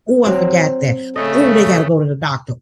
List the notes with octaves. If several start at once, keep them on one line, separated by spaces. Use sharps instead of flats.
F#3 C4
C#3 A3 D#5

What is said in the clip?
Oh, I forgot that. Oh, they got to go to the doctor.